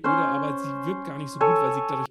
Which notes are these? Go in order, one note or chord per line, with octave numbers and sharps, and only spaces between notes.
C#4 C5
A4 C#5 G#5